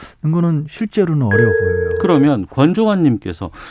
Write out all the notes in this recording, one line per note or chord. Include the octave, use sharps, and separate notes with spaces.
A4 A#4 G#6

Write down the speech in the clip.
이거는 실제로는 어려워 보여요. 그러면 권종환님께서